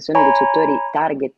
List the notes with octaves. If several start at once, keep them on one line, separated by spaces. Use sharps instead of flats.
C#5 G#5 A#5 B5 C#6